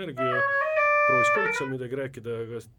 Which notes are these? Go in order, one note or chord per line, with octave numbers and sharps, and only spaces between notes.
E5
C#5
C#5
D#5
D5
A4
A#4
B4